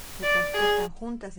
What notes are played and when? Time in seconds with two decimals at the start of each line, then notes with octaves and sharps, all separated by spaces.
0.23 D5
0.54 G#4